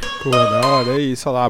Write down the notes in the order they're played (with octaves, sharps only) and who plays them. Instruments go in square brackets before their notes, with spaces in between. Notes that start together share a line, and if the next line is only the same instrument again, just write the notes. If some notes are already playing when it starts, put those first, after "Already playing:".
[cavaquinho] C#5
D#5
C6